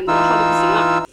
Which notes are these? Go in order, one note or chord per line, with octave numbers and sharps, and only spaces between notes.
E3 D#4 F4 E6